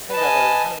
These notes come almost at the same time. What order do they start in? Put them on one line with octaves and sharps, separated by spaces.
B4 A5 D#5 G#5